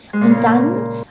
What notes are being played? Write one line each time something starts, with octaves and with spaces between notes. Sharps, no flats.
G#3
A#2
C#3
A#3